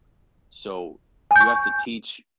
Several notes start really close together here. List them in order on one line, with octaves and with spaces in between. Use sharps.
G#5 G6 C#6